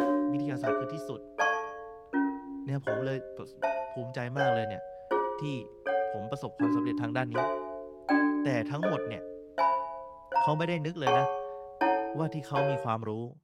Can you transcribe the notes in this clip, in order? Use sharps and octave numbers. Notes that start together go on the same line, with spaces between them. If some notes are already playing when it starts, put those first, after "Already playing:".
Already playing: D4 F#4 A#4 C#5 F5
G#4 C5 E5
A4 D5 F5 A5 C#6
C#4 F4 A#4
G4 C5 D#5
C5 E5 A5
A#4 C#5 F#5
F4 G#4 C5
A4 C#5 F#5
D4 F#4 A#4
F#4 A4 C5 E5 G#5
D4 F#4 A4 D5 G5
A4 C5 D#5
C5 E5 G#5 B5
C5 F5 A#5
G#4 C#5 F#5 A5 C#6
E4 A4 C#5 F#5 A5
G4 A#4 C#5 F5 A5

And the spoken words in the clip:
วิทยาศาสตร์คือที่สุดเนี่ยผมเลยภูมิใจมากเลยเนี่ยที่ผมประสบความสำเร็จทางด้านนี้แต่ทั้งหมดเนี่ยเขาไม่ได้นึกเลยนะว่าที่เขามีความรู้